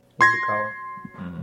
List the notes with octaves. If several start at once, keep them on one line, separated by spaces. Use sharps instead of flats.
C6 G#6 A#6